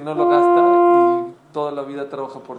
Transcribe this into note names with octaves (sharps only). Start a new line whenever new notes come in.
F4